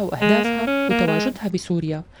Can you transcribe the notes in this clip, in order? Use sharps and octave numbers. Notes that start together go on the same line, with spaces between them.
G#3
A#3
C#4
A#3
G#3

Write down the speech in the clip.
وأهدافها وتواجدها بسوريا